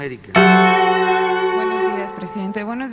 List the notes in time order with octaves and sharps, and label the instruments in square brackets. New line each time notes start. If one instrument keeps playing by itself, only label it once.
[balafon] F#3 G4 [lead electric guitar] F#4 [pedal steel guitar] A4 C5